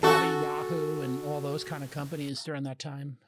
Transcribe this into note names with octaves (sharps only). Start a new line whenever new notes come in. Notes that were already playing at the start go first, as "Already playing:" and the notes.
F#4 A4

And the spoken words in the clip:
Probably Yahoo and all those kind of companies during that time.